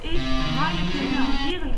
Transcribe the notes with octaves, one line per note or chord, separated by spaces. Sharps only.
C3
D#3
F3
F3
F#3
C4
C#4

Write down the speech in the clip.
ich, meine Kinder und deren